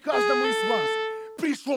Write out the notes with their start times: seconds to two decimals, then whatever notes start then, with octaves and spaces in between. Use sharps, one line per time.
0.13 G#4
0.44 A4